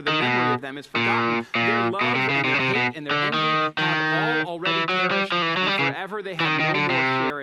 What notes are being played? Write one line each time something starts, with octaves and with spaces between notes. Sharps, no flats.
D#3
B2
A#2
A#2
B2
C3
C#3
C3
C#3
C3
B2
D3
D#3
D#3
E3
F#3
G3
F3
E3
F#3
G3
C#3
E3
D#3
D#3
D3
C3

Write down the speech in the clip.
the memory of them is forgotten. Their love and their hate and their envy have all already perished, and forever they have no more share